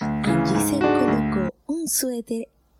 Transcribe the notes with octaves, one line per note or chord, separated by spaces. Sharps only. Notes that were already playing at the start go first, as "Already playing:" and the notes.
D2
C#3 E3
G#2
G#3 D4 F#4
D2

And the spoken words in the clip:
Angie se colocó un suéter